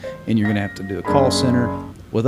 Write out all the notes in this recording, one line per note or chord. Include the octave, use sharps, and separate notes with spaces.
C5
F5 A#6
F#1 A#3 D4 G#4 A#4 B5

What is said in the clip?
and you're going to have to do a call center. With